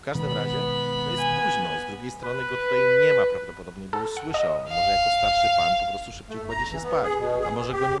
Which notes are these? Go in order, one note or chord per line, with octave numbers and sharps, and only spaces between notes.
B2 D#3 G#3 B3 B5
G#5
B4
A4
F#5
D#5
F5
A3
A#5
E3
B3
G#4
B2
G#4
B3
G4